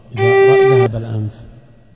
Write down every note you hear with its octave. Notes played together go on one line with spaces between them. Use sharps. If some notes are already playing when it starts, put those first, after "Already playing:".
G4